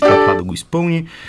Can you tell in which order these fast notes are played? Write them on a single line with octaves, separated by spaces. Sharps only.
D4 G4 A4 D5